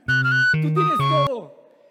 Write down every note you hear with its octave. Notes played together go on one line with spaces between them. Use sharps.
C3 F#6
F6
F#6
D#3
D#6
C#3 C#6